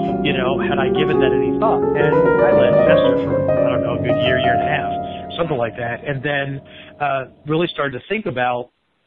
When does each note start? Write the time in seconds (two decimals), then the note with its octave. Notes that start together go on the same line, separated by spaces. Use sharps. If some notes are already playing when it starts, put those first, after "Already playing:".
Already playing: A1 G3 F4
0.08 B1
0.27 B1
0.43 A#2
0.61 G3
0.78 B1
0.85 G4
0.96 F#3 F#4
1.13 C#2 G#4
1.30 C#2
1.47 C#3
1.65 F#3 G#4
1.82 C#2 A4
1.95 A4
2.00 D#3 A#4
2.12 A#1 B4
2.25 A#4
2.34 F#3 D5
2.52 G#2 D5
2.65 D#5
2.70 D#3 D5
2.79 D#5
2.86 A#1 C5 C#5
3.04 C#3 B4
3.22 G1
3.30 C5
3.38 G1
3.48 D#5
3.57 F#2 D5
3.73 C#3
3.91 G1
4.09 D3 D#5
4.26 F1 E5
4.43 F#3 F5
4.61 F5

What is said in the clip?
you know, had I given that any thought? And I let it fester for, I don't know, a good year, year and a half, something like that. And then, uh, really started to think about,